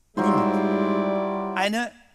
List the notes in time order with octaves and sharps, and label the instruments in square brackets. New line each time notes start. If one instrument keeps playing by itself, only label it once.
[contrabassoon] G#2 [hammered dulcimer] F#3 F4 C5 [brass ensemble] G3 [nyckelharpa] E4 D5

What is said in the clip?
Niemand. Eine